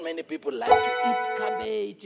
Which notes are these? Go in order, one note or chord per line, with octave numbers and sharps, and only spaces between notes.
A4 B4 F#5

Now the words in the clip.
many people like to eat cabbage